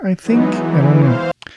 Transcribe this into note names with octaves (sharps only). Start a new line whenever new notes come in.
E3 F#3 G#3 B3 D#4
E3
C5 F5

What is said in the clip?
I think I don't know.